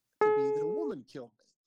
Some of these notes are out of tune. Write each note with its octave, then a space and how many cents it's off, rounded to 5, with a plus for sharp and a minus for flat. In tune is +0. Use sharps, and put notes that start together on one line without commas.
G#4 +45